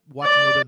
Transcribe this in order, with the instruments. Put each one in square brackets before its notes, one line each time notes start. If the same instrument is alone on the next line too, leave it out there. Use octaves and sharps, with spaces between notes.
[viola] D5